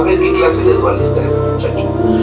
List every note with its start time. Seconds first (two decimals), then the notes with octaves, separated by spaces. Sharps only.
0.17 F#4
0.27 G4
0.36 F#4
0.62 F#4
0.71 G4
0.99 A4
1.25 A4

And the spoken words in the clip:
ver qué clase de dualista es este muchacho.